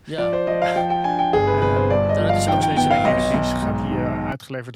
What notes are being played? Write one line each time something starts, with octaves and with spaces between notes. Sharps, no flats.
F3 D5
C5
F3 D#5
F5
F3 G5
G5
D4 G#5
G5
G1 G#4
B4
G1 B4
C5
G2 D5
D#5
F3
F5
D#3 G5
G5
B3 G5
F5
B1 D#5
B1
G#2
D#3